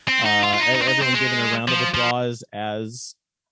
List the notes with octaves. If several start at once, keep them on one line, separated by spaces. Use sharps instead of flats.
C4
D#4
F4
F4
D#4
D#4
C4
D#4
C4
G#3
F3
F3